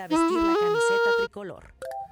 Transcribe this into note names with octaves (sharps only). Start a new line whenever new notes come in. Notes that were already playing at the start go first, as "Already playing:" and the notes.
D#4
E4
F#4
E4
G#4
A#4